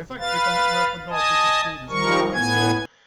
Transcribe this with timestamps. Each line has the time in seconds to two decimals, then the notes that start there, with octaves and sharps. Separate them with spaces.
0.19 B4 F5 A6
1.10 D#5 G#5 A5 D#6
1.89 D#3 F3 G3 A#4 C#6
2.33 A2 B3 G#5 G#6